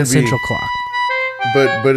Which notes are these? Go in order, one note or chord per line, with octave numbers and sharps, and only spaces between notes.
B5
B5
C5
G5
C#5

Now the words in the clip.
can't be. Central Clock. But but